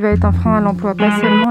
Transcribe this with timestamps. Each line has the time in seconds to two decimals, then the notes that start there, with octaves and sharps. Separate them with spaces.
0.12 F2
0.45 F3
1.00 G#3
1.24 B4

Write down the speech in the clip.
va être un frein à l'emploi, pas seulement